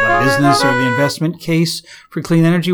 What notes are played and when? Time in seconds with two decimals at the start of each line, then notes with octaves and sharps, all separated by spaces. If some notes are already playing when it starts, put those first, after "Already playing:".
Already playing: C#5
0.08 F4 G#4
0.26 C#4
0.43 F4 G#4
0.60 C#4 B4